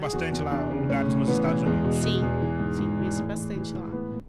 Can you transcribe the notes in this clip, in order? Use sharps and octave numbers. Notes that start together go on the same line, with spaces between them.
G#4
E2 F#4
E2
E2 D4
C#3
A2 C#4
A2
E3 B3
E3
E2 G#3
B2
B2
E2
E3
G#2
G#2
E3
A2
E3
E3
E3
A2 B3